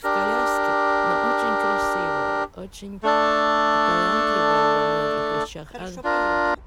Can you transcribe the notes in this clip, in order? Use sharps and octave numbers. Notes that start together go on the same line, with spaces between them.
D4 G4 A#4
A3 D4 A4 D5
D4 F4 A#4